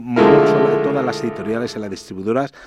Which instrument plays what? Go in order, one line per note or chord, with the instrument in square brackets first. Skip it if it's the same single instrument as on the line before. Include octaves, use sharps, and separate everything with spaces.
[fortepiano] D3 F3 G#3 A3 E4 A#4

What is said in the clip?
mucho todas las editoriales y las distribuidoras,